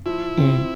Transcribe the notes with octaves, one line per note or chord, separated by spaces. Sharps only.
F3 E4
C4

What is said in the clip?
Mm.